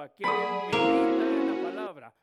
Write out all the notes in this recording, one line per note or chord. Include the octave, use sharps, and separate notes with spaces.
F#3 G#4 D5 B5 D#6
A#3 C4 C#4 E4 F#4 C5